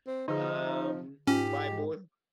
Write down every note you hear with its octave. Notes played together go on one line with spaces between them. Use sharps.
C4
D3 F3 D#4 G#4
G#2 C#4 F4 G4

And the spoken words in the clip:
um, by both